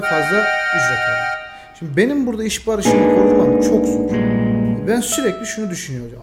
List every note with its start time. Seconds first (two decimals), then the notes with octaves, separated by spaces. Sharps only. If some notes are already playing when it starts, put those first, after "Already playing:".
0.03 D#5 F#5 G5 F6
2.85 G#2 A#3 B3 D4 D#4 G#4
4.09 G2 A#2 G#3
5.12 E5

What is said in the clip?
fazla ücret alıyor. Şimdi benim burada iş barışımı korumam çok zor. E Ben sürekli şunu düşünüyorum.